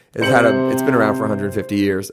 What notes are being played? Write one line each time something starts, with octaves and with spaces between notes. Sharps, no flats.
C3 C5 C#7 F#7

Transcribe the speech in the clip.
it's had a. It's been around for 150 years.